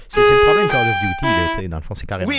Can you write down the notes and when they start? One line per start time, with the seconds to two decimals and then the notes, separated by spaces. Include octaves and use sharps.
0.15 G#4
0.71 G5
1.24 E4